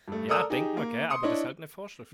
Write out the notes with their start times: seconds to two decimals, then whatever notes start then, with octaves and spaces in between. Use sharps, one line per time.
0.08 G2 A3
0.29 A4 A#4 D5 D#6 E6
0.50 D#4 G4 G#4
0.77 A#3
1.10 C6 D#6 C#7
1.23 D4 E4 C#5 D#5